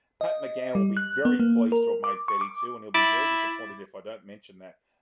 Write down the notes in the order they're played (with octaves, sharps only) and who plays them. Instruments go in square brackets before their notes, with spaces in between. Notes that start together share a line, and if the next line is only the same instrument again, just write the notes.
[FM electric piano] D#5
G3
F#6
B3
A#3
A#4
D6
C#6
D6
[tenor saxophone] E4 [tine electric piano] D6 A6